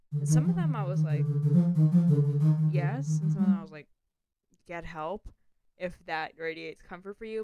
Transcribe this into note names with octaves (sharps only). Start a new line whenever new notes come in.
D3
D#3
F3
D#3
D3
D#3
D3
D3
D3
F3
D#3
F3
D3
D3
D#3
D#3
D3
D3
D#3
D#3
G3